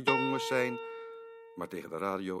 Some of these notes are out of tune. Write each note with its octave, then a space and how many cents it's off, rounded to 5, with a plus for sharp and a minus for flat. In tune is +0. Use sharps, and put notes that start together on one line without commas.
A#4 -35